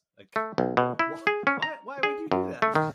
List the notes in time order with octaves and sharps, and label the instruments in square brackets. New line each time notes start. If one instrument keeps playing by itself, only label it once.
[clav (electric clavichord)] A3
B1
B2
E4
G#4
C#4
A#5
G#4
F#2
A3
D#3